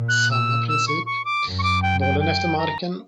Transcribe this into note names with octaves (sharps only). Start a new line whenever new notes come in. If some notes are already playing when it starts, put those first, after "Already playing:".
Already playing: A#2
F#6
E6
E6
C#6
C#6
D6
F#2
C#6
D6
G5
G5
G5
A#5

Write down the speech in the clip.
samma princip bollen efter marken